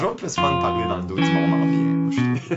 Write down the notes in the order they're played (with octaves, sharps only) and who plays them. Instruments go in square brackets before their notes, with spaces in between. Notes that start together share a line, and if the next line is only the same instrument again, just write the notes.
[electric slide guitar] F2 [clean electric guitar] F4
[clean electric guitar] E3 [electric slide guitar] C#4 G#5
[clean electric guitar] B2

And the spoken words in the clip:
toujours plus fun de parler dans le dos du monde en bien, moi, je trouve.